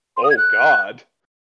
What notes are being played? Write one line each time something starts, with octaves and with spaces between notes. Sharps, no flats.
C6
D#6
G#6
F#6